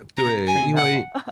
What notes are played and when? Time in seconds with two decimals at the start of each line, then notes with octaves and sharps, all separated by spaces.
0.17 A#5
0.48 G#5
0.77 F#5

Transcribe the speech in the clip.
对， 因为